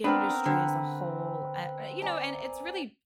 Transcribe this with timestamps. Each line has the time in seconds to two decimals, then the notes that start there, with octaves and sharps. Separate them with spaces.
0.04 B3 C4 D4 A#4 B4
0.46 D3 C4 B4
2.02 D5 G#5 A#5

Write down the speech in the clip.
industry as a whole, uh, you know, and it's really